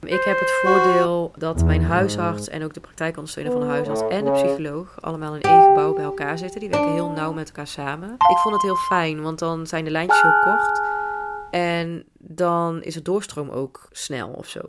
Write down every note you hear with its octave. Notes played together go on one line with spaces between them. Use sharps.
C5
F#4
E2
G#2
B3
A2
C#3
G4
D4
F5 A5 C6
G#4 G#5 A5 F6 F#6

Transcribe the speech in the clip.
Ik heb het voordeel dat mijn huisarts en ook de praktijkondersteuner van de huisarts en de psycholoog allemaal in één gebouw bij elkaar zitten. Die werken heel nauw met elkaar samen. Ik vond het heel fijn, want dan zijn de lijntjes heel kort. En dan is het doorstroom ook snel of zo.